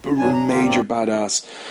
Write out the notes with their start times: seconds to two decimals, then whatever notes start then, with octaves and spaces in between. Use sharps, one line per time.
0.19 F2 G#2 C#3 F#3 D4 G#5
0.33 A#5
0.48 D3 A#3 F4 G4
0.64 G2 B2 A#3 C4 D5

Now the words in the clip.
major badass.